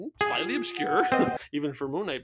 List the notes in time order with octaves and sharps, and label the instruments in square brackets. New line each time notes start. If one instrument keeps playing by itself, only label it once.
[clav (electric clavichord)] G#4
[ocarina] F4
F#5
[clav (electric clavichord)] C4 D#5 [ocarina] B4